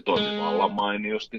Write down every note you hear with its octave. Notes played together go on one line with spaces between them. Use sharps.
G#3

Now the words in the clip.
toimi vallan mainiosti